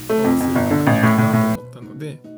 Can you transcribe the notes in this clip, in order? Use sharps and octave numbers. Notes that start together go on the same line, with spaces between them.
A3
F2
F2
G1
D3
A1
A2
A2
A2